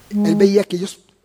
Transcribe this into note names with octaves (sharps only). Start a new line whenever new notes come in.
G#3